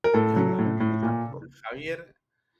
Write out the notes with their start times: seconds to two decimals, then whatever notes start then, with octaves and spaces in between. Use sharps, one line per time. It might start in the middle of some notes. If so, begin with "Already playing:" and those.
0.04 A#4
0.14 A2 A4
0.36 F#3
0.59 A2
0.80 A2
1.03 A#2